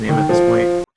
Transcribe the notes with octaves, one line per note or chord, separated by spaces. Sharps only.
D#3
F3